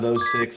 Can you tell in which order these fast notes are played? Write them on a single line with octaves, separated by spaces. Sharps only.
D6 G#6 B6